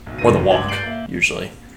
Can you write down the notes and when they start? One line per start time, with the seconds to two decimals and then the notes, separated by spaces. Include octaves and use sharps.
0.06 B1
0.18 F1 C3 D#3 B3 A#6 D#7
0.36 F#3
0.51 C#2 G2 D6 G#6 F#7
0.68 G6 A6 C7 D7 F#7
0.83 A#3 E5